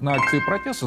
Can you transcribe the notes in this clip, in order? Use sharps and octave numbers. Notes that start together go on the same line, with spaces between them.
C6 G6 C7 C#7 E7